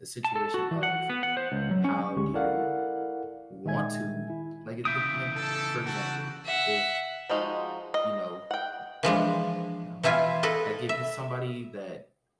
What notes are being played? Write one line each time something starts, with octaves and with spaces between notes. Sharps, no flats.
A5
A4
F#4
E3
F#5
B3
F#5
C5
C#2
F#3
C#4
C#2 D3 G#3 C#4 G4 C#6
E4 A4 A#4 D5 F5 F#5
A#2 D#3 G#3 E5 G#5 G#6
E4
C#3 E3 E5 D#6 G6 D7
A4
F#4 A4
E5 F#5
F3 G#3 D#4 F#4
D#5
F#5 G5
E3 F3 G#3 D4
B2 E3 E4 F4 G#5
A4 B4 D#5
E5